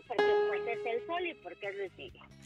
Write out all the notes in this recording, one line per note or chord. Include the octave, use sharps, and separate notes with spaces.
G#4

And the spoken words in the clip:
Porque pues es el sol y porque es Luis Miguel.